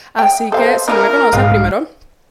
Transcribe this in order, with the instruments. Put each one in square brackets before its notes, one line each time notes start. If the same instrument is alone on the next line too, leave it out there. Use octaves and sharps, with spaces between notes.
[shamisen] G5
[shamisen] A4 F5 [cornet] C5
[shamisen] D4 E4 F4 [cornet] A#4
[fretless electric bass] B1 G#2 [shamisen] G#3 D4 F4 [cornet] F5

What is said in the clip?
Así que si no me conoces, primero